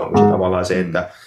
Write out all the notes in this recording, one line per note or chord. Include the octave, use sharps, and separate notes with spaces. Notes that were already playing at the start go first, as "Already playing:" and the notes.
G#2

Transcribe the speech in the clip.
Onko se tavallaan se, että